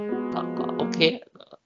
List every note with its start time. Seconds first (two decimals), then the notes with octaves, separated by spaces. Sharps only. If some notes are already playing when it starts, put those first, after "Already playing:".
Already playing: G#3
0.09 B3 F#4
0.33 F3
0.56 B3 F#4
0.79 F#3 A#3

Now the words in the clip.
ก็ก็โอเค